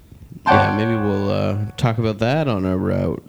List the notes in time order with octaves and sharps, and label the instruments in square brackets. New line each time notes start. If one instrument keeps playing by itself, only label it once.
[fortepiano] C#5 D5 F#5 G5 A5 C6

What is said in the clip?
Yeah, maybe we'll uh, talk about that on our route.